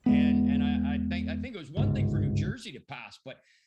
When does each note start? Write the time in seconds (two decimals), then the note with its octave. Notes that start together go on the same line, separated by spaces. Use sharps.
0.06 E2 G#3 B3
1.77 G1 C#2 G#2